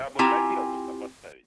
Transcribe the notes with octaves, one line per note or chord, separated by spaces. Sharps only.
C4 E4 F4 G4 G#5 A#5